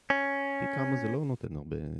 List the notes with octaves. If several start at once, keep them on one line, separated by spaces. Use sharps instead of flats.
C#4